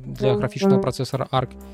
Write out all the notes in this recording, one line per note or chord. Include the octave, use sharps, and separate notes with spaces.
G#3
G3